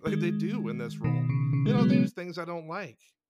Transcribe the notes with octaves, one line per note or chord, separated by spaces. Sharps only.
D#3 G#3
B2 D#3
C#3
C#3
D#3 G#3
F#3 B3
G#3 C#4